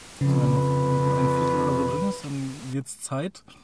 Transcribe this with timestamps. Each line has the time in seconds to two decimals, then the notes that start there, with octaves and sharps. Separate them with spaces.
0.21 F2 C#3 B4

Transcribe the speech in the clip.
Also wenn noch unten ein Viertel oder so drin ist, dann wird es Zeit.